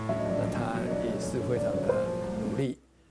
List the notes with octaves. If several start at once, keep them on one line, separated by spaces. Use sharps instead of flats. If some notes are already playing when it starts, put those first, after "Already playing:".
Already playing: A2
F#3 E5
D#5
A#1 D5
A#1 D#5
B2
F#3
D#5
B1 D5
A3 C#5
F#2 C#5
D3 C#5
G1 D5
D5
F#3 C#5
A#2 C5
F3
C2
A#3